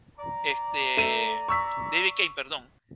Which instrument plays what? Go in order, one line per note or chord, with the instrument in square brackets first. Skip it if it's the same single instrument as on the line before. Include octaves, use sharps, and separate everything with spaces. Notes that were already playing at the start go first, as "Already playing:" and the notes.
[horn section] D5 A#5
[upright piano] A3 D#7
C#6 E6 B6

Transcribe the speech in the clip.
este David Kane, perdón,